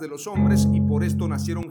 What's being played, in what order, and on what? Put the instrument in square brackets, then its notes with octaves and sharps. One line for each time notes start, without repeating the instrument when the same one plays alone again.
[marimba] F#2 C#3 G#3